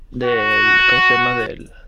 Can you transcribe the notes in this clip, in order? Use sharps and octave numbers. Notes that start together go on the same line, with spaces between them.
F#4